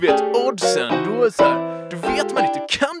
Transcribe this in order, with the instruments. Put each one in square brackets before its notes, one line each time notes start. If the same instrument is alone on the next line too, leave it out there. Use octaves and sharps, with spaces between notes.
[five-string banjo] A3 C#4 G4 G#4 D5
F#3 F#4 A#4 C#5 F5
E3 D#4 F#4 C5 F#5
E3 C4 E4 D5 B5
G#3 F4 G4 A4
D4 E4 G5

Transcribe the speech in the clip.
vet oddsen, då är så här, då vet man inte, kan